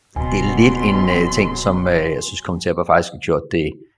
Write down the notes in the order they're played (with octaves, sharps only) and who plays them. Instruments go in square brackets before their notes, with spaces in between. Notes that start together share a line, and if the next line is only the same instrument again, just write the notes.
[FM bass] D1 [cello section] B2 [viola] F#3 C6 [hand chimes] G#5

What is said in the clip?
Det er lidt en uh, ting, som uh, jeg synes kommenterer faktisk har gjort det